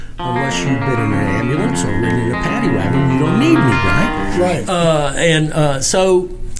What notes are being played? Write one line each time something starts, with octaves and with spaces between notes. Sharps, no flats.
F3
A#3
F2
C#3
A#3
C#3
F2
C#3
C#3
F2
F2
F2
F2
F2
G#3
C#3
F2
F2
C3
C3
D#3
C3
A#3
F4
G2
D#3
G2
G2